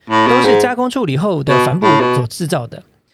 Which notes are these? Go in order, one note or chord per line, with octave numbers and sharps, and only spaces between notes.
A2
B2
G#2
B2
A2
B2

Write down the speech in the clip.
都是加工处理后的帆布所制造的，